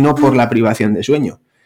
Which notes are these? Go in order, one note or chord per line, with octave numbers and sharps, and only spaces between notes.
D4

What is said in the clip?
no por la privación de sueño.